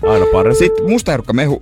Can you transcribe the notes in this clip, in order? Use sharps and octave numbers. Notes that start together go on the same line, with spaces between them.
A4